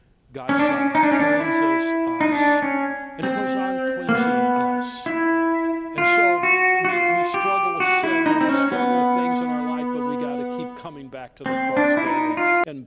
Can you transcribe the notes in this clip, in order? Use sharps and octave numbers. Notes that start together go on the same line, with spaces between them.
C#4
D4
C#4
D#4
D4
C#4
D4
E4
D#4
D4
C#4
C4
A#3
B3
E4
F4
F#4
F#4
F4
G4
F#4
E4
D#4
C4
C#4
B3
C4
D4
E4
D#4
F4